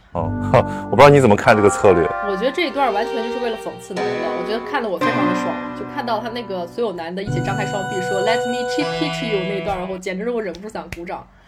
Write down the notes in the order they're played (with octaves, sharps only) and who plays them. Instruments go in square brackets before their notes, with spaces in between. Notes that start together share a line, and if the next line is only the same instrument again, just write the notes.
[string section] G1 [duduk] D4
[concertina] A#3 C4 A#4
F4 G4 D5
[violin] G4 A#4
[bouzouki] G#3 B3 C4 F#4
[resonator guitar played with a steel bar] B2 D4 [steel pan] C5
[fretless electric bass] B2 D3 [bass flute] B4 [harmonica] F#5
[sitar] E3